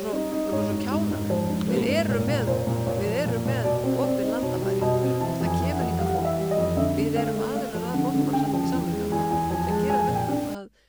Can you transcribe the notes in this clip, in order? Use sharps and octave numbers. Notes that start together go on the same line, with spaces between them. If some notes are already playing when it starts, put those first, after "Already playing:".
Already playing: G3 C#5
D#4
D#4
G#2 C#5
G#2
G#2
G#2
F3 C5
G#2
A#3 B4
G#2
A#2 C#5
A#2
A#2 C5
A#2
A#2 C#5
F3
A#2
A#2
B2 D5
C4
C4 D5
D#4
B2 C#5
G3
B2 D#5
C4
E3 A5
F2
G#5
E3
F#5
F2
G3 F5
F#5
E3 F5
E5
G3
D#5
F2
D3 E5
D3
A3 F5
A3
A3 F5
F3
D3 F#5
D3
C#3 G5
F3
E2
G#3
E2 G#5
E2 G#5
F3 G#5
G#3 A5
F3 G#5
A#2
G5
D4